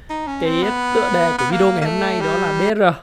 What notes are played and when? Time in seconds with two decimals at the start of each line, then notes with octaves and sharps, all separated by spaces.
0.10 D#4
0.27 C#4
0.46 C4
0.63 B3
1.39 B3
1.51 A#3
1.82 A#3
1.86 A3
2.21 G3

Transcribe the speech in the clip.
Cái tựa đề của video ngày hôm nay đó là BR